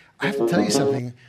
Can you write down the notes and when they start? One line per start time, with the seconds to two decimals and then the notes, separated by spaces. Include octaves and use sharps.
0.23 C#3
0.40 A#2
0.57 G#2
0.74 C#3